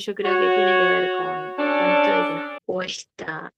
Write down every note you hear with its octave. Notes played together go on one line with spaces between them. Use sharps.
F#4 C#5
C#4 D4 A4